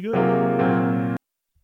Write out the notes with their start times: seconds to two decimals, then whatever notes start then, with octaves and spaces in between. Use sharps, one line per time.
0.13 C3 F#3 A#3 F4 G#4
0.59 A#2 F#3 C4 F4